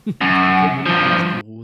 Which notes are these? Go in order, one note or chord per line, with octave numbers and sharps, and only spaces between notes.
F#2
G2 F3